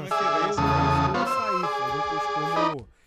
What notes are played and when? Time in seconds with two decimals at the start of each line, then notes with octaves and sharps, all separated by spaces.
0.11 G#4 D5 E5
0.57 E2 C#3 A4 D#6
1.14 B3 F4 C5 C#5
1.27 C5 E6
1.63 G#4 D5
2.56 D#4 D5 D#5 B5